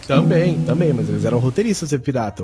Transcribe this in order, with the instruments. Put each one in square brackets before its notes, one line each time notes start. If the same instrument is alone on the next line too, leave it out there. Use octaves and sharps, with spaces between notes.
[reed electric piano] D#3 E3 B3 C#4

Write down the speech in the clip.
Também, também, mas eles eram roteiristas TV Pirata.